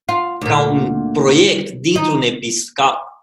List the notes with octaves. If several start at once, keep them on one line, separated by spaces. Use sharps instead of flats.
F4
D2 A#2
D#4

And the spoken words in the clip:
ca un proiect dintr-un episod, ca